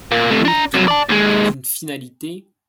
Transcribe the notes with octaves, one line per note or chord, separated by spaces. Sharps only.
A#2 A#3
C3 A3
D4 A#5
C3 F#3
D5 A5
D#2 G#3